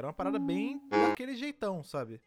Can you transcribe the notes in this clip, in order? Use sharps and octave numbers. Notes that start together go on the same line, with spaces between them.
C#4
G#2 E4